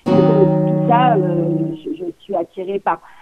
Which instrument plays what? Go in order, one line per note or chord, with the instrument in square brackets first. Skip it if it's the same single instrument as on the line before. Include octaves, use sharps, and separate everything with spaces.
[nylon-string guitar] D#3 F#3 C4 D#4 F#4